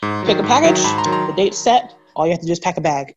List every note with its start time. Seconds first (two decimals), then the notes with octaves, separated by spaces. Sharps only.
0.02 G#2
0.23 D#3 F#3
0.44 G#2
0.64 D#3 F#3
0.84 G#2 A5 B5
0.98 A#5 C6
1.06 D#3 F#3
1.12 A#5 C6